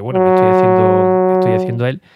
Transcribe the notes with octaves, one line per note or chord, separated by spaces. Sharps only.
F#3